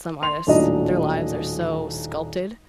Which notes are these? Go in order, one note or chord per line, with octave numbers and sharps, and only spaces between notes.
C6 F7
D#1 A2 F#3 D4 D#4 D#5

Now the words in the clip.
some artists, their lives are so sculpted